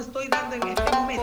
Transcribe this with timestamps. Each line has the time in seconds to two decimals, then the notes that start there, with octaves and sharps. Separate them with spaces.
0.32 D4
0.62 F#3
0.77 A3
0.87 D4
0.92 C4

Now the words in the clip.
estoy dando en este momento.